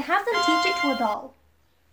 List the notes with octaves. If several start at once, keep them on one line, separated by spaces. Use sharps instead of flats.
F5 C6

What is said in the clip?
have them teach it to a doll.